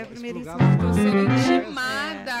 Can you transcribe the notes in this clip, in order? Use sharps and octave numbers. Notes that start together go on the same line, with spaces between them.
C#3 F#3 E4
F2
G#3
G3
B2 C4
C4 D4 F4